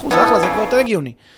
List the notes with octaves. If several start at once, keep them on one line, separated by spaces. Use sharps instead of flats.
B3 E4 A4
C#3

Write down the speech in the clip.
אחלה, זה כבר יותר הגיוני.